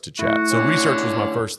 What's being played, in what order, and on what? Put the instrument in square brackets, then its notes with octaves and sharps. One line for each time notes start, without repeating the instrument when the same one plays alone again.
[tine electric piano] A3 E4 [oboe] F#4
[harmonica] D3 C#4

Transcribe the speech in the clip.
to chat. So research was my first